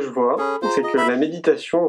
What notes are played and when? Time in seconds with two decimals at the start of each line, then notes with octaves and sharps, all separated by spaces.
0.38 C#4 G#4 A4 B5
0.62 F4 G#4 C5 A#5
0.83 D#5
0.97 E5 B5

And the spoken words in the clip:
je vois, c'est que la méditation